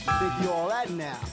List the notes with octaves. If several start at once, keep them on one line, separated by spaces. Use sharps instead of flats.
G5 D6 E6 G#6